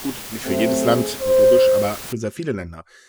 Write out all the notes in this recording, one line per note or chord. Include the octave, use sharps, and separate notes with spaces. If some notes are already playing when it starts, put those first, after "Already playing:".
C3 F#3 A3 C4
G#4
C5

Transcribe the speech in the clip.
Gut, nicht für jedes Land, logisch, aber für sehr viele Länder.